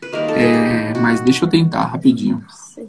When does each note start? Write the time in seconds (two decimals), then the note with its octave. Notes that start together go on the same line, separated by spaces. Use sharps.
0.02 B4
0.12 D#3 G3 A#3 A#4
0.28 A4
0.41 G#4
0.53 G4
0.95 F#4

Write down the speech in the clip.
É, mas deixa eu tentar rapidinho.